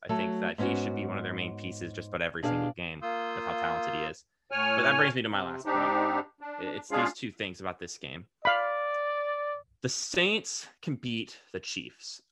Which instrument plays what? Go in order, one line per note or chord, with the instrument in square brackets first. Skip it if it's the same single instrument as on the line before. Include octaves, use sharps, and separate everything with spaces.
[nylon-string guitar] F#3 A3 A4
G#2 B3 C#4 E4 F#4
B2 D4 G#4 D#5 F5
[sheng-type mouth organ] A#3 F4 C6 D#6 E6 G6
[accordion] A2 C#5 G#5 F6
C3
G#2 C4 D4 D#4 G4
D4
G#3 C#4 D4 F4 G#4 F5
[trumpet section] D5 [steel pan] F5 B5